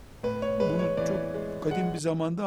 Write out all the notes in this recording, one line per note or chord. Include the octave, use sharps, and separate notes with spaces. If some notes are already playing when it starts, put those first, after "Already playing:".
A2 B4
C#5
G#3 B4
C#5
E3 D5
G#3
G#3 F#5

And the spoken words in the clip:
bunu çok kadim bir zamanda